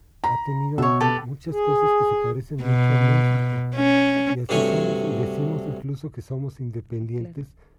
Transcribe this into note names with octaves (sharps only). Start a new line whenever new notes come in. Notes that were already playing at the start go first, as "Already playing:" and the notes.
A#5 B5
B2 C#5 E5
G4 A4 B4
G#4
B2
C#4
G2 C3 A3 F#4 C#5 G#5